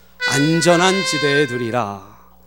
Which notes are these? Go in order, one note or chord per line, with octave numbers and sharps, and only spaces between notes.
B4
C5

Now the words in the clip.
안전한 지대에 두리라.